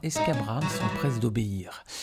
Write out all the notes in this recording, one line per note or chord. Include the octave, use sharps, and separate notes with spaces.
D#4
C#4
F#3
E3
F#3
E3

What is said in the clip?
Est-ce qu'Abraham s'empresse d'obéir?